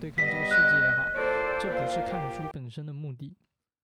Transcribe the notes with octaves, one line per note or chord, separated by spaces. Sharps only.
G3 B3 D#5 B6
F#6
A#2 A4 C5 D5
A#2 A#3 F4 C5
G4